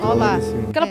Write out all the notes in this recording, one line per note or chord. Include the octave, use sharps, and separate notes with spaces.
E1 A4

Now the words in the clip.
Ó falando lá. assim, Que ela É.